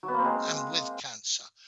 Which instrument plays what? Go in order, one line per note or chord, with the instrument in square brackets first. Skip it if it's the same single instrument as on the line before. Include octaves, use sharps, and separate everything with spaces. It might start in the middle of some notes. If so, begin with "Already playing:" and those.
[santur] F#3
B3
A#3
C4
G#3